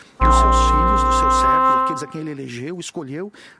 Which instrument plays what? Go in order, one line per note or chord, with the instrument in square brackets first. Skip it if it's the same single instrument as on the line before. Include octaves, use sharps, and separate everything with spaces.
[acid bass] A#1 [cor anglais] C4